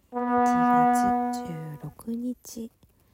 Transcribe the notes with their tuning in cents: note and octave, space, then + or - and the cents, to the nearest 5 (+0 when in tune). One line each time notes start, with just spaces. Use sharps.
B3 -20